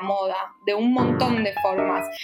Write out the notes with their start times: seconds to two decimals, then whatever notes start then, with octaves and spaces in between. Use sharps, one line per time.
0.06 C6
0.98 G2 B2 D3 F3 A#3
1.38 A6
1.57 G#5 E7
1.78 D4 G4 A#4 D#5 E5
1.96 E5 B6 D#7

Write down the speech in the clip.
moda de un montón de formas,